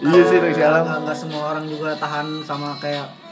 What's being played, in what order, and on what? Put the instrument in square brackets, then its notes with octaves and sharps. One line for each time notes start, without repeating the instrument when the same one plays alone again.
[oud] A3 A4 B4 [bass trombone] B3 [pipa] C#5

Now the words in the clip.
Iya sih, seleksi alam. Nggak, nggak semua orang juga tahan sama kayak